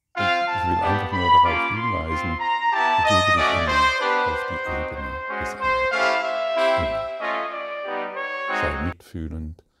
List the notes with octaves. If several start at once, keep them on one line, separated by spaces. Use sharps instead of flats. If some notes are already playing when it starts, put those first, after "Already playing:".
C4 F4 F5
A5
B3 D4 G4
B5
A#3 C#4 F4 D6
C6
C4 F4 C6
A#5
B3 E4 G4 A5
D#5
A3 C#4 F#4 D5
C5
B3 D4 G4 B4
C5
C4 D#4 F#4
C5
G#3 C#4 F#4
C5
A3 C#4 E4 G4 F5
E5
C4 E4 G4
A3 C#4 F4 D#5
D5
G3 B3 D#4 G4
C#5
G#3 C4 D#4 F#4